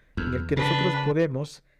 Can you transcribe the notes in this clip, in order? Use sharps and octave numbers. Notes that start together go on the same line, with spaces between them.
E2
C#3 D4 B4